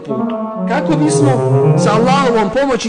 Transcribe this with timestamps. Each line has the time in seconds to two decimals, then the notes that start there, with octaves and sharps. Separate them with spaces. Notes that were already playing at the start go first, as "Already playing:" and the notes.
0.09 A3
0.18 A#3
0.27 A3
0.56 F#3
0.72 F3
0.88 D#3
1.03 C#3
1.18 C3
1.35 C3
1.50 C#3
1.62 D#3
1.74 F3
1.85 D#3
1.96 F#3
2.20 A3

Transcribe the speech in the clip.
putu. Kako bismo sa Allahovom pomoći